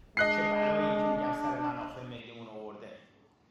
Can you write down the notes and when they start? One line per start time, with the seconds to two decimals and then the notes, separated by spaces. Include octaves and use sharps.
0.17 G#3 D4 D#5 F#6 C7